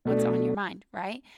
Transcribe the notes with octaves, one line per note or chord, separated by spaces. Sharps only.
B2 A3 D4